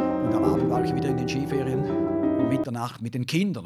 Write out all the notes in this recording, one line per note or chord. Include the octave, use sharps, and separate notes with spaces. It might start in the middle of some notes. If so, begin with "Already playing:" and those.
Already playing: F#2 F#3 C4 D#4
D#4
E4
E2 D#3 G3 G4
F#4
G4
G4
G2 D#3 F#3 G4
E4
E4
D#4
D#4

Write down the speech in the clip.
Und am Abend war ich wieder in den Skiferien um Mitternacht mit den Kindern.